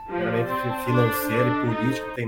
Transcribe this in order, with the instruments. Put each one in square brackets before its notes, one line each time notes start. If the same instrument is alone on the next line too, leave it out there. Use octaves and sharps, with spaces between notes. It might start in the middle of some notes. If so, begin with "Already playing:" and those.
Already playing: [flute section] A5
[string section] F3 [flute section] G4
[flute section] D5
[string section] C4 [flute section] C6
[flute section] A5
[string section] D4 [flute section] A4
[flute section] C5
[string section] D4 [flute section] A4
[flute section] D#5
[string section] D#4 [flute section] A4
[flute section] C5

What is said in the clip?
meramente financeira e política, não tem